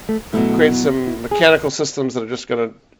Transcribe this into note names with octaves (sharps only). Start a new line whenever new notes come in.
A3
B2 F#3 A3 B3 E4
E4
G#4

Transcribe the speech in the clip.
create some mechanical systems that are just going to